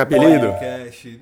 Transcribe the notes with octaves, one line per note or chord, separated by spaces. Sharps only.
D5
A5
D#5
F5